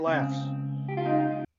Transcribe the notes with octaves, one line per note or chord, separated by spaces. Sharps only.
C#2 C#3 C4
G4
F4
D#4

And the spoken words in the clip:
laughs.